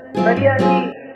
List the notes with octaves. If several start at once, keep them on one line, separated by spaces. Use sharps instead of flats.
F#3 C4 F4 G#4
G#2
F#3 C4 F4 G#4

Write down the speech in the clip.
فليأتي